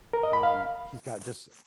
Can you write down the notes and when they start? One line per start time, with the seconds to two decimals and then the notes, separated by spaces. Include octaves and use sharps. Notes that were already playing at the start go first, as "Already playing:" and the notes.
0.13 A#4
0.23 D#5
0.33 B5
0.43 F5